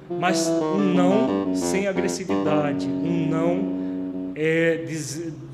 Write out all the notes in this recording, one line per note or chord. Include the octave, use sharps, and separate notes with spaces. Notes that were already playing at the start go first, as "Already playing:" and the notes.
F3
E3
E3
D#3
D3
C#3
C3
G2
F#2
F2
F2
G2
G2
F#2
F#2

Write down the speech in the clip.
mas um não sem agressividade, um não é, diz,